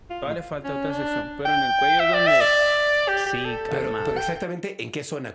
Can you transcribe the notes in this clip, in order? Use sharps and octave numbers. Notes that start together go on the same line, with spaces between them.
F4
C#4
D4
G5
E5
D5
E5
D5
G4
G4
A4
G5